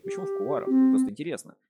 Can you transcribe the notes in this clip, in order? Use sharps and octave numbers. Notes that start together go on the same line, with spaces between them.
G4
C4